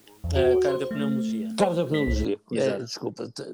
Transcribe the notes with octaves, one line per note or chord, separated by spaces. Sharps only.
E2
F#4
C5
A3
C5
B6
C2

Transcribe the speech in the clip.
Uh, cardiopneumologia. Cardiopneumologia, é, desculpa,